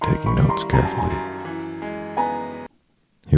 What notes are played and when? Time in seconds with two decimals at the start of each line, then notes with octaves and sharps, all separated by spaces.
0.01 D#3 A#5 C6
0.26 B5 C#6
0.37 G3
0.49 A#5 C6
0.73 F#2 A#5
0.85 A5
0.98 G#5 A#5
1.10 F#2
1.45 E3
1.82 G#3
2.17 B3 G#5 A#5